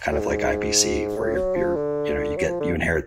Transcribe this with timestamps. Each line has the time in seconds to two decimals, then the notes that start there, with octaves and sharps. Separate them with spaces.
0.11 A2
0.19 G#2
1.16 A2
1.36 F#3
1.55 F3
1.76 D3
2.37 F#3
2.48 F3
2.60 D3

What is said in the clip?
kind of like IBC, where you're, you're, you know, you get, you inherit